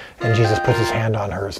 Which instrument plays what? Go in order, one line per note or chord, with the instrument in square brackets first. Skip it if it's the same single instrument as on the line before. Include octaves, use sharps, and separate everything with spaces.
[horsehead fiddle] F4 [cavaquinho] D#5
[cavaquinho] G5
[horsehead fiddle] F4 [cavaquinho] A#4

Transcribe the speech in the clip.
And Jesus puts his hand on hers.